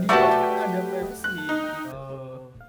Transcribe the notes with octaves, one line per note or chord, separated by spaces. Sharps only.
A3 F#4 G4 B4 D5 F#5 A5 D6
F#6
D#4